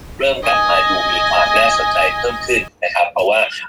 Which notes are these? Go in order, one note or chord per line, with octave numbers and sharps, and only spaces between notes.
D#5 G#5